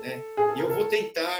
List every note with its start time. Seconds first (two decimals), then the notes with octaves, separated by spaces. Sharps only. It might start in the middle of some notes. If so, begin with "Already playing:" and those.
Already playing: A4
0.37 G#4
0.49 A4
0.60 A#4
0.70 A4